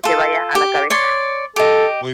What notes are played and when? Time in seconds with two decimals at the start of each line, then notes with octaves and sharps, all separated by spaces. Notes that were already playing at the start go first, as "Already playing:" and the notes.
0.04 F4 A4
0.55 G4
0.90 C#5 D5 C6
1.56 G4 A4 D#5